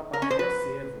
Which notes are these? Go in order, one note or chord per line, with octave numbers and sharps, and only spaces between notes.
A#4
C#4
C5
B4